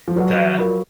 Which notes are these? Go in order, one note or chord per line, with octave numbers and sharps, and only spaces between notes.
F3
F#3 B4 D5 F#5
F4 A#4 D5 F5